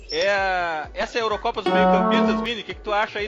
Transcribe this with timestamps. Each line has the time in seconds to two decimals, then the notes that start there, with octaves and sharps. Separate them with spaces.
1.66 F#3 F#4
1.98 A3
2.14 A#4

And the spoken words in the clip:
É, essa é a Eurocopa dos meio-campistas, Vini, o que, que, tu acha aí?